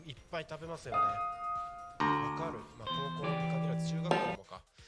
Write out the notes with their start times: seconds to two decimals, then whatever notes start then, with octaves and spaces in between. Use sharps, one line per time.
0.92 F5 D#6
2.00 D2 A#5
2.87 E2 C5
3.23 E3 G4 D5
4.11 F3 G3 B3